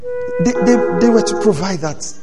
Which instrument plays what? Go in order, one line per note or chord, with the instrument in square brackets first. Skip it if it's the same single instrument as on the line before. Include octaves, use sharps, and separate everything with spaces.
[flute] B4
[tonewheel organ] F4 G#4